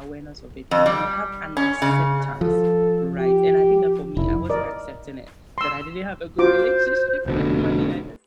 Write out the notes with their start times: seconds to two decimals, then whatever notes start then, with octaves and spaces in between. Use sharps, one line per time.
0.71 F2
0.86 G3
1.57 C#4
1.82 C#3
2.41 F3 A4
3.18 G4
4.17 F1 E4
4.49 A#4 D5 D#5
5.58 C6 E6
6.39 F4 F#4 C5 D6
7.26 F1 B2 D3